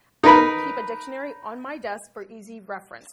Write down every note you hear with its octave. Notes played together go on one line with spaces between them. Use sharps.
D#4 A#4 B4 B5